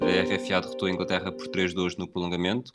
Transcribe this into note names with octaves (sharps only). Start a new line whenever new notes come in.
B3 D4 G4 A#4 C5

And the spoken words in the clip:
a RFA derrotou a Inglaterra por 3-2 no prolongamento,